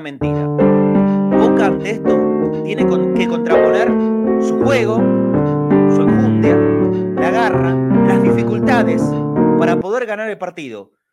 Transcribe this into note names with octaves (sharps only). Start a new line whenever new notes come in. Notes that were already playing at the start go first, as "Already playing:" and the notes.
D3
G3 D4 A4 C5
G3
C4 D#4 G4
D#3
A3 D4 F#4 C5
D#3
F#3 C4
A#3
F#4 A4 C5 D#5
A3
C4 F#4
A#2
G3 C4
D3
G3 D4 G4
A2
F#3 A3 D4 A4
F#3
C4 F#4
C3
G3 A#3
A#2
A3 C4
D3
F#3 A#3 D#4